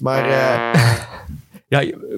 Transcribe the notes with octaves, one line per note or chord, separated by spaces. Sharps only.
A#2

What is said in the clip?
Maar eh, Ja,